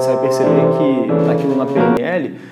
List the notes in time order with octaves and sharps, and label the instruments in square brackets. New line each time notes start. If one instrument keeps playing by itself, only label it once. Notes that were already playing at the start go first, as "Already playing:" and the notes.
Already playing: [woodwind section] C3
[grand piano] E3 A3 D4
[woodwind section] C#3 [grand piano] E3 A3 D4
[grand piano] F3 A#3 C#4 F#4 A#4